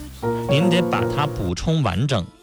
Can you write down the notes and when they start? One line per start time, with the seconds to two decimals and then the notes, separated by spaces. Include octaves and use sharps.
0.23 A#2 A#4
0.49 C#5
0.60 F3 A#3
0.73 B4
0.98 A#2 A#4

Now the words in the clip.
您得把它补充完整，